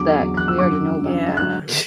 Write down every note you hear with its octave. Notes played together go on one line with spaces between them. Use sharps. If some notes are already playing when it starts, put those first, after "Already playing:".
Already playing: E2 D3 F#3 D6
E2 D3 F#3
F#6
E6
F#2 D3 F#3 D6
F#2 D3 F#3
F#6
D3 F#3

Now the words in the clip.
that, because we already know about yeah,